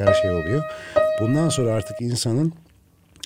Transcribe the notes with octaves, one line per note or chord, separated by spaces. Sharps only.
D#5
D#5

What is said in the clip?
Her şey oluyor. Bundan sonra artık insanın